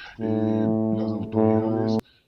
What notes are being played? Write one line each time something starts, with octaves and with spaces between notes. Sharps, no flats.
A2
A2
A2